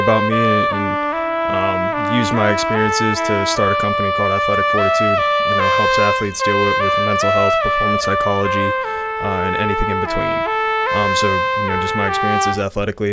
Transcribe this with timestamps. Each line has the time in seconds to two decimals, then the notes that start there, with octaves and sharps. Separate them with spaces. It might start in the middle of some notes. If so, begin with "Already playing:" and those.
Already playing: C5
0.31 D5
0.72 D4
1.13 E4
1.93 D4
2.34 E4
2.76 A4
3.15 E4
3.57 D5
4.78 E5
5.18 D5
5.60 C5
6.41 C5
6.80 D5
7.22 E5
7.62 D5
8.03 D5
8.44 C5
8.84 A4
10.06 E4
10.47 A4
10.87 C5
11.69 A4
12.08 G4